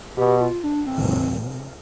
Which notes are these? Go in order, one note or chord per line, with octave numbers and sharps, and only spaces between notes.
B2 G4
F4
D4
C4
C4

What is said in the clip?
嗯，